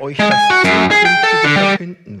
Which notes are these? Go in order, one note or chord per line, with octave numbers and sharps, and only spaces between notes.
G#3
G#5
F#4
F#2
G#4
G5
A4
D3
G3